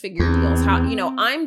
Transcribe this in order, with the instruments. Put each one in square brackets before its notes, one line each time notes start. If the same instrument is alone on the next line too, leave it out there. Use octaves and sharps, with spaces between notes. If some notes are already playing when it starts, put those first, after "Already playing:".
[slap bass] E2 [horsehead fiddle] C4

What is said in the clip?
figure deals how you know i'm